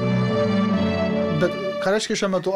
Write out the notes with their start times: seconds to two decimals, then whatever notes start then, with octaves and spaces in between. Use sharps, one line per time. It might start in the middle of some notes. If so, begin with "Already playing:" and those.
Already playing: B2 F#3 A3 D5
0.31 A2
0.36 G3
0.73 F#2 D3 F#3 A3 E5
1.15 D5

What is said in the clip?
Bet ką reiškia šiuo metu?